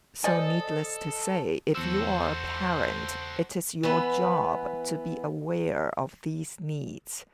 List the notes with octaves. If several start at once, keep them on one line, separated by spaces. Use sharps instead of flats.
A4 C5 D5 D#5 G#5
E2 F#4 A4 C5 E6
E3 B3 B4